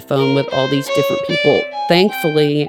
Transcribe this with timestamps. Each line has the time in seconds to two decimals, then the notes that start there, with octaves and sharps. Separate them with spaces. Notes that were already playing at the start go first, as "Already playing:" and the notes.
0.17 A#4
0.50 C5
0.86 C#5
1.29 D5
1.73 G#5
2.10 G5